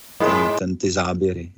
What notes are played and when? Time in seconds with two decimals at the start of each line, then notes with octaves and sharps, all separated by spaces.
0.20 G#2 G#3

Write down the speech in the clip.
ten, ten ty záběry.